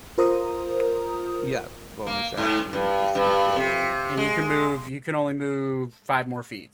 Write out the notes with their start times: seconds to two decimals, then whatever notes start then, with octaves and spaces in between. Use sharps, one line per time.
0.18 F4 A#4 C5 A#5 D#6
2.07 A#3
2.37 G#2
2.73 G2
3.15 G2
3.56 C3
4.17 G#3